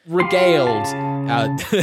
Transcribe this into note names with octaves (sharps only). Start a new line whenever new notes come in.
F4 G4 C6
C#3 A5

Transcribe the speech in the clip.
regaled uh,